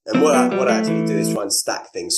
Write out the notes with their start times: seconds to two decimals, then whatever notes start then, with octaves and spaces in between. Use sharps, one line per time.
0.15 F#3 C4
0.33 B3
0.51 F#3 G3
0.69 A3
0.87 E3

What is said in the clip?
And what I, what I actually do is try and stack things.